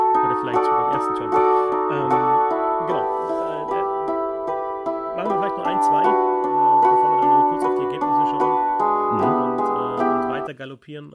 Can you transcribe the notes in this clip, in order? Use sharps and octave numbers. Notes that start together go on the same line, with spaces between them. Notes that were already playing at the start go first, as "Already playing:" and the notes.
Already playing: F#4 A4
D#4
F#4 A4 D5
D#4
F#4 A4 D5
D#4
F#4 A4 D5
E4
G4 B4
E4
G4 B4
E4
G4 B4
E4
G4 B4
D4
F#4 B4
D4
F#4 B4
D4
F#4 B4
D4
F#4 B4
G#3
B3 E4 G4
G#3
B3 E4 G4